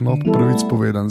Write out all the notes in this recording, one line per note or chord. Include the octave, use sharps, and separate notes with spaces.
D3
E3 G3 B3 E4 A4
A3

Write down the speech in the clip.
no, po pravici povedan.